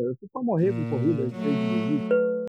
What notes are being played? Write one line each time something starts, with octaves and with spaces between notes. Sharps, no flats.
A#2
F#3 A3
B4